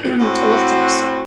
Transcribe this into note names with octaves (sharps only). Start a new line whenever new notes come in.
A2 C4 F#4